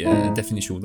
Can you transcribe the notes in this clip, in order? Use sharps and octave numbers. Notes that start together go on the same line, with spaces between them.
E4
G#2 D#4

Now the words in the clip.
eh, definisjon